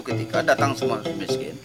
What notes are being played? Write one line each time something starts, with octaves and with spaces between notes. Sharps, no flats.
A2
E3
A2
C3
E3
C3